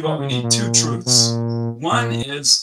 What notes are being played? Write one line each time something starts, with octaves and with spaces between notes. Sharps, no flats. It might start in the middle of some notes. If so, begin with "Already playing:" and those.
D#3
C#3
B2
A#2
B2
A#2
A#2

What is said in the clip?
what we need two truths. One is